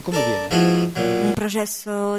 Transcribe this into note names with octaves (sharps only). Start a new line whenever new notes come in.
A4 A#4 D5
G#2 F3 B3 E4 F#4
B1 A#2 F#3